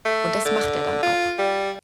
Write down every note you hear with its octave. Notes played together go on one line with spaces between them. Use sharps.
A3
D3
F4
G3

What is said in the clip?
Und das macht er dann auch.